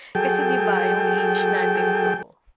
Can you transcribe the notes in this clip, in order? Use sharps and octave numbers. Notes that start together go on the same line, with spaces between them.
F#3 G#4 A4 G5